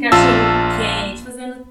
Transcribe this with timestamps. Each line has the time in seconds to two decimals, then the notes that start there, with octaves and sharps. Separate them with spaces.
0.12 A#1 F4 A5 E6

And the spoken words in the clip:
cachorro quente, fazendo